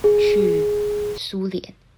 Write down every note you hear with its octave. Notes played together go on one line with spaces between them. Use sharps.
G#4